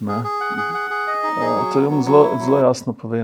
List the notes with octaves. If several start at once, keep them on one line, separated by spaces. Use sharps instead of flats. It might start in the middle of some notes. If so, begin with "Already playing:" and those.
G#4
G#4
F#5
G#4
F#5
G#4
D#5
D#4
G#4
F#3
B3
F#3
F#3
E4
F#3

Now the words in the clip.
Ne. Uh, to Jung zelo, zelo jasno pove.